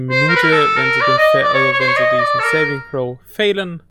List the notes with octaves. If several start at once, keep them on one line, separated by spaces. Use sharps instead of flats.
C5
A#4
B4
A#4
A4
A#4
D5
D#5
D5
C#5
C#5
C5
C#5
D#5
D5
A4
A#4